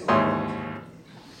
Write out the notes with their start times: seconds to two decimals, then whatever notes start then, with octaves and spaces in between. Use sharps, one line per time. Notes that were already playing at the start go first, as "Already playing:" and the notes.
0.08 D#2 G#2 E3 C#5 C6 D#6